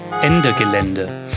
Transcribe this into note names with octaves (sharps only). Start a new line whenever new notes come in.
G#4 F#5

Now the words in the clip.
Ende Gelände.